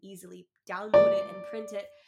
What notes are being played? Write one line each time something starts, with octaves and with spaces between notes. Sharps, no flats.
D5